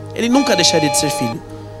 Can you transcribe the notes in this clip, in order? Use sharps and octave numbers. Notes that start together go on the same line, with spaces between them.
D5 G#5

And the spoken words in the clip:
Ele nunca deixaria de ser filho.